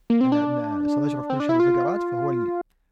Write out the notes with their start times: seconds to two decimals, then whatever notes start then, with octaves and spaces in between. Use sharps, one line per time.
0.10 A#3
0.21 C4
0.32 D4
1.30 C4
1.40 D4
1.49 E4
1.60 F4